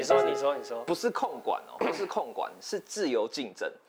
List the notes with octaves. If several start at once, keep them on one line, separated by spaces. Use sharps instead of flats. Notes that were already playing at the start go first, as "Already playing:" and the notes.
G#4 E5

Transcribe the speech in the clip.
你说，你说，你说，不是控管哦， 不是控管，是自由竞争。